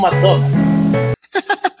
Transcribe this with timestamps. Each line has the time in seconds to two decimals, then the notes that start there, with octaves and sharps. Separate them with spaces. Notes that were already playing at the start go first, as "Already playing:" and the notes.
0.11 C#3 G#4 B4
0.53 E3 G#3 C#4
0.93 B2 A4 C#5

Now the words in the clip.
McDonald's.